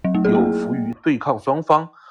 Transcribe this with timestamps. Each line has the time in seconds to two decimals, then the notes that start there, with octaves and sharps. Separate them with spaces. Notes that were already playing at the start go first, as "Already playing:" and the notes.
0.04 F#3
0.15 A3
0.25 G#4
0.35 A#3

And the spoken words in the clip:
有福于对抗双方，